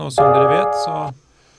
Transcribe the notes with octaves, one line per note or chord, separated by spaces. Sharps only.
G#4 D5 F5